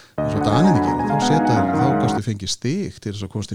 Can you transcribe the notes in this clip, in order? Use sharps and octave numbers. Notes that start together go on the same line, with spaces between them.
D2 D#5
D3
F#5
F#3 G#5
A#5
D4
B5
B2 A#5
G#5
G#3
F5
B3 F#5
G#5
D#4
F#5
F#2 F5
F5
D#3
F#5
G#3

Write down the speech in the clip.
eins og daninni gera, þá seta þér þá gastu fengið stig til þess að komast